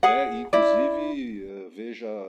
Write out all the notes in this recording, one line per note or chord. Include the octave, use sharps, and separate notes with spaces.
G#4 F#5
E4 D5